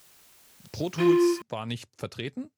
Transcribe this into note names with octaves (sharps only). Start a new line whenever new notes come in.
F4